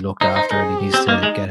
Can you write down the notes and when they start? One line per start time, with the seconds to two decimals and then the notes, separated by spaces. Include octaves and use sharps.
0.21 D#4 C5
0.36 D#4
0.51 D#4 G#4
0.79 G4
0.94 C4
1.08 A#3 D#4
1.23 G#3